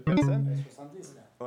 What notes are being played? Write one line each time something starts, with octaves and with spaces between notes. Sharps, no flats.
D#3
F#3
D4
C#3